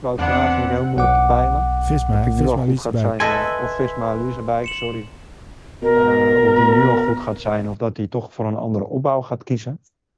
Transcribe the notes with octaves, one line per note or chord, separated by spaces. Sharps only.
E2 B3 C4 D4 F#5
B1 F#5 D6
A4 B4 D#5 E5 G#5 C6
C#7 E7 F#7
B2 A#4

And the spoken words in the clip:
Wout van Aert vind ik heel moeilijk te peilen. Visma, hè? Visma goed gaat zijn. eh, of Visma Liesebijk, sorry. Eh, of die nu al goed gaat zijn. Of dat hij toch voor een andere opbouw gaat kiezen.